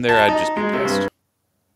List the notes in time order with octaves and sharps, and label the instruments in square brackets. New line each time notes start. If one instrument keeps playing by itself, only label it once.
[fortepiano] A5
D#4
G#3
C3
G2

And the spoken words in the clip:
there. I'd just be pissed.